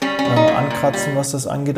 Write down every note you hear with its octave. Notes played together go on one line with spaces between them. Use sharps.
G3 C#4
C#4
G3
D#4
A#2
A#2
G3